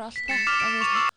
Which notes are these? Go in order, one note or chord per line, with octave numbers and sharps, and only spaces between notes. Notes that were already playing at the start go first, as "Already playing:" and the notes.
B6
A6 C#7 E7
D6 F6 B6 C#7 E7 F7
D7
C#6 F7
C#6 E6 C7